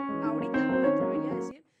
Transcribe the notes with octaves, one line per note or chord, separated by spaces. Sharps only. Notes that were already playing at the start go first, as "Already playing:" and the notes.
Already playing: C#4 C#5
E3 G#3
D#3
F#3 A#3
D#3 C4 C5
F#3 A#3 C5
D#3 C#4 C#5
F#3 A#3
D#3
F#3 A#3